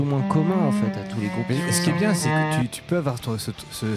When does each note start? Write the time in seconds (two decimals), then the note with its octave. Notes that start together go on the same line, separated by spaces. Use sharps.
0.18 G3
0.52 G#3
0.86 G3
1.19 F#3
1.53 F3
2.22 D#3